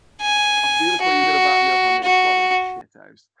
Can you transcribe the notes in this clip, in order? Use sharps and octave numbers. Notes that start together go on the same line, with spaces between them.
G#5
F#4
F#4